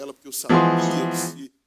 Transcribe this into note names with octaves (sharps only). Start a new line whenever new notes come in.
E3 F3 G#3 B3 G#4 C6